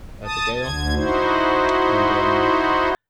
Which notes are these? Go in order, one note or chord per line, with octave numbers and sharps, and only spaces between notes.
A5 D#6
D2 D3 G#6
D#4 E4 F#4 C5